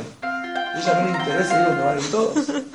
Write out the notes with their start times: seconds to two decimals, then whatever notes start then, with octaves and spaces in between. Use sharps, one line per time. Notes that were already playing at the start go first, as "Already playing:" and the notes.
0.22 C4 F5
0.44 F4
0.55 G5
0.66 F4
0.86 C4 F5
1.09 C4
1.14 A#5
1.19 G5
1.30 F4
1.50 C4 F5
1.72 F4